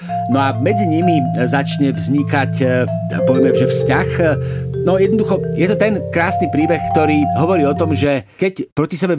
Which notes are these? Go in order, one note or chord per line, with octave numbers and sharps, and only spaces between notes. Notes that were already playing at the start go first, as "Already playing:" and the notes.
Already playing: F3
A2 F5
A2
E5
A2
F5
A2
E3 F5
E3
E3
E3
E3
A2
E3
A2
F3 E5
F3
C5
G4
C3 A4
A#4
C5
C3
E2 A4
C3
C3
F3
E3 G4
G2
A4
E3
A#4
E3
E3 C5
G2
D5
G2
F5
G2
F3 G5
G2 F5
G5
F3
F5
F3
F3 F5
G2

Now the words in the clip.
No a medzi nimi začne vznikať, povieme, že vzťah, No jednoducho, je to ten krásny príbeh, ktorý hovorí o tom, že keď proti sebe